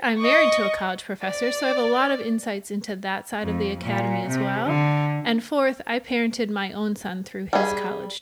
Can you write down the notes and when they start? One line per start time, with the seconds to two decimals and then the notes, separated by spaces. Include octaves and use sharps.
0.17 D#5 C#6
1.25 D5
3.42 F2
3.82 A#2
4.27 C3
4.66 D3
7.53 G3 G#4